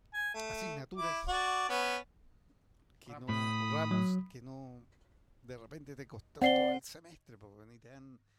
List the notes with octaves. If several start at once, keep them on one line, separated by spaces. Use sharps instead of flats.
G#5
A3
E4 D6
F#4 D5
B3 C#4
A2 B5 D#6
F#3
C4 D5 F#5 C7 G7